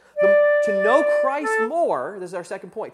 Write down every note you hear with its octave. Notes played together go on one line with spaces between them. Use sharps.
D5
A4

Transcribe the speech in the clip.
The, to know Christ more, this is our second point.